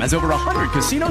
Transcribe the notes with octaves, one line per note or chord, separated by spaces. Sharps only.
F4
F#4
F4 G#4
G#4 B4